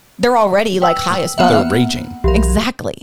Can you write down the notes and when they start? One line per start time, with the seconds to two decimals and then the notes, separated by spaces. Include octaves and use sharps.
0.82 B4 G5 E6
1.38 A#3 B3 E5 F#5
2.24 B1 E3 F3 G4 A#4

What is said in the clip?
They're already like high as they're raging. exactly.